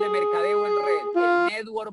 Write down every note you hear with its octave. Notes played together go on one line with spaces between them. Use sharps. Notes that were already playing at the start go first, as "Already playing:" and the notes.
Already playing: G#4
F4